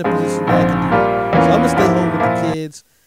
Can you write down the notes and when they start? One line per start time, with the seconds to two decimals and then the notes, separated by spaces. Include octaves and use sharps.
0.04 G2 F3 G#3 C4
0.47 A#1 G#2 F3 C4
0.91 A#2 G3 A#3 F4
1.33 E2 E3 A#3 C#4 F4
1.76 G#2 F3 A#3 E4 G4
2.20 A#2 F3 A#3 E4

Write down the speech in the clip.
a position that I can do that. So I'm gonna stay home with the kids